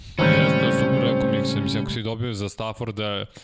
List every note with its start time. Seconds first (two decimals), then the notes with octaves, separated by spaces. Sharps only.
0.19 C#2 A2 D#3 E3 G3 C4 C#4